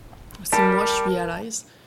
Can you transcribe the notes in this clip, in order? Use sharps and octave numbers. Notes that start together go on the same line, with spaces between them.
G3 G4 A#4 A5